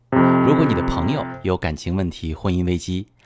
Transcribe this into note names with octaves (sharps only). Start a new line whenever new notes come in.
F2 C3